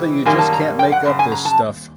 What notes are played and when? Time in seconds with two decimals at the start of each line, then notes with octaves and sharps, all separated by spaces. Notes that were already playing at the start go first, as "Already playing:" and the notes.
Already playing: E3 G#3 C4
0.25 F#2 D#3 G3 A#3 G#5
0.39 A5
0.53 A#5
0.79 G5
0.92 F#5
1.05 F#2 C#3
1.19 G#5
1.32 A#5
1.45 A5